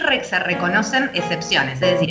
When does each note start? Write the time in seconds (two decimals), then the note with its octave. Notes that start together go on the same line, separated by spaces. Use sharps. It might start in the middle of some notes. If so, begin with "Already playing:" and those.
0.53 A#3 C#4
1.18 A#3 G#4 G#5
1.83 A#3 E4 G4 C#5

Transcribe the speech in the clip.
re- se reconocen excepciones, es decir,